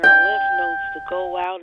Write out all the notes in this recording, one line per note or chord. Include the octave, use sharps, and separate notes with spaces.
G5